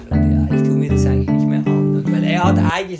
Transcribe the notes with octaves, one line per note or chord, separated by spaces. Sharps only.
E2 D3 A3 D4
D3 A3 C4 G4
E2 C3 G3 D4 G4
D3 A3 D4
D3 G3 D4 G4
E3 G3 D4
G2 F3 A3 D4